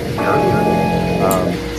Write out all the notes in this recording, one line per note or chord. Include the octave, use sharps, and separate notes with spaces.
F1 A3 D4 G#5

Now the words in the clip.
your character. Um,